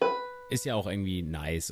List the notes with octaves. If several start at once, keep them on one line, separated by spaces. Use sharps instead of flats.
B4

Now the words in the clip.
ist ja auch irgendwie nice.